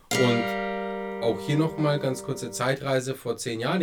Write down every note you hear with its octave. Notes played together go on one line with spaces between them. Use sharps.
G3 A#4 F5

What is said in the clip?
Und auch hier nochmal ganz kurze Zeitreise vor zehn Jahren.